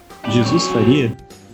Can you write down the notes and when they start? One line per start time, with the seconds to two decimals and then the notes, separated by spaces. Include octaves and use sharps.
0.25 G1 G4 D5
0.44 A1 C4 C#5
0.62 F#3
0.95 C2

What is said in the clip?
Jesus faria,